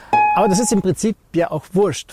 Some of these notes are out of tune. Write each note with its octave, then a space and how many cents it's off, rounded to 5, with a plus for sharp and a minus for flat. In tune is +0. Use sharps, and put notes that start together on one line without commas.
G#5 +20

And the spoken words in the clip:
Aber das ist im Prinzip ja auch wurscht.